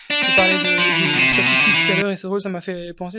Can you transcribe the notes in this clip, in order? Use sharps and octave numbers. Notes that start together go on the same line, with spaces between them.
D4
C4
E4
D4
D4
F3
E3
D3
B2
C3
B2
C3
D3
E3